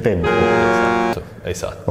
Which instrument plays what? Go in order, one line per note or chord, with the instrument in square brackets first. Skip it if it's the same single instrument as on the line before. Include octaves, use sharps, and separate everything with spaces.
[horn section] A#2 F#3 A#3 G#4
C#5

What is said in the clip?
tempo. Esatto, esatto.